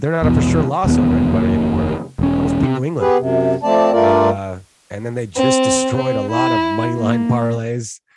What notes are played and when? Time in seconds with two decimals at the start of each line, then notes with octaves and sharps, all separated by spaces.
0.22 A#1 E2 B2
0.84 E1 D#2 B3
1.29 F1 D#2 A#3
2.19 E1 C#4
2.60 C3
3.00 B3 G4 G#4 B4
3.17 F#2 C3
3.63 F3 A3 C4 D5 A5
3.92 G2 A3 F4 A#4 D5
5.35 C4
5.96 C4
6.29 E4
6.97 A#3